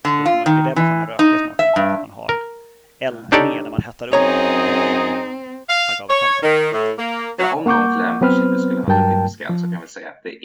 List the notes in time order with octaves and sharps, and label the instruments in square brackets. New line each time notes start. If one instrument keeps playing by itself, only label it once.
[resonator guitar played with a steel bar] D3
F4
D#3
E3
D#4
E5
G2
[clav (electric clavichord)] A#4
D4 D#4 G4 A4 C#5 D5
[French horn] F#2 [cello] C4 [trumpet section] D#4 G#4 [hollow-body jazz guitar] C#5 A#5
[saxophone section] F5
C#5
D#3
A2
A#3
F#3
[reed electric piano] A#3 F#5 C#6 D6 G6
F#3 B3 C4 B4 C5 F6
G2 F#3 A#4 G5 A5
F3